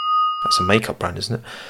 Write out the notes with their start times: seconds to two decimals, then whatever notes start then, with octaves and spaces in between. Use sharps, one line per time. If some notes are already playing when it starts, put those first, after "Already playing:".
Already playing: D#6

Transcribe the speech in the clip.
that's a makeup brand, isn't it?